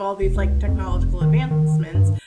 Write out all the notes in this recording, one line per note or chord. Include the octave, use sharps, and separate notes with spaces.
E1
C#2
F2
F1
D#3
D#3
G2